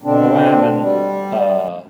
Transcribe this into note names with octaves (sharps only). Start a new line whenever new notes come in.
B2 D3 C4 D4
G3